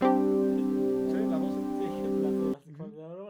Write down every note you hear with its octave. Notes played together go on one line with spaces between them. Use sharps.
G3 C4 D4 G4